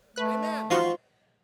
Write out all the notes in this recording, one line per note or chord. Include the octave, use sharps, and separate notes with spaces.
A3 B4 F#6
F3 D#4 F4 F#4 C6 C#6